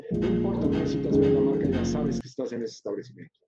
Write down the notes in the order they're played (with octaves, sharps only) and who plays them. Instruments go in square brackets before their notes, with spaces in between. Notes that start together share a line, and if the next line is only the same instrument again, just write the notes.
[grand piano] A#1 A#2 F3 G#3
F2 C#3 G#3 D#4
F2 D#3 G#3 C#4 G#4
F#1 F#2 F3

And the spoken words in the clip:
no importa, no necesitas ver la marca, ya sabes que estás en ese establecimiento.